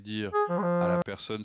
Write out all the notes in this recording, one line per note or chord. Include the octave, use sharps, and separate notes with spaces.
G#4
F3
G#3
F3